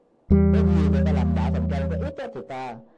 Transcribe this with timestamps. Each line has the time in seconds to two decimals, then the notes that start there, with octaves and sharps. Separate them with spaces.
0.30 E2 G3